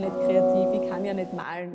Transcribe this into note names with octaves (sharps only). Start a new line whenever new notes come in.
F#2 E3 B3